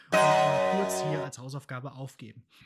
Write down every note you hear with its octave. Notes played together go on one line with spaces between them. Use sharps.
F#2 D#5